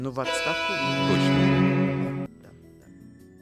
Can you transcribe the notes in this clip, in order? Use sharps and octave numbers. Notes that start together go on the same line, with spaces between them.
E4 B4
C#3 F#3